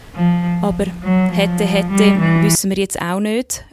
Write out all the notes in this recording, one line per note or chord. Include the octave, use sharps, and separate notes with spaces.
F3
F#3
F3
G3
E3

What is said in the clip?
Aber hätte, hätte, wissen wir jetzt auch nicht.